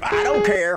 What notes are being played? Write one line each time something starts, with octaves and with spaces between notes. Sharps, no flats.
G#4
G#4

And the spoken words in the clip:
I don't care.